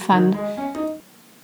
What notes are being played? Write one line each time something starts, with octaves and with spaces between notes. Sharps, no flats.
D#3
G#3
C#4
D#4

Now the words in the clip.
fand.